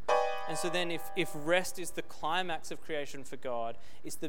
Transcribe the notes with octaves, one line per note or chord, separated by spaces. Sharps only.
B4 D5 D#5 G5 G#5 C#6